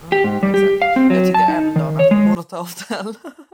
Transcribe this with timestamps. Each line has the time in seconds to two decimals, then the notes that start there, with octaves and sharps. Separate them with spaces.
0.12 G4
0.24 G#2
0.43 G3
0.54 G4
0.82 F5
0.96 C4
1.10 F#3
1.34 A5
1.48 D#4
1.76 D#3
1.99 C#5
2.11 G#3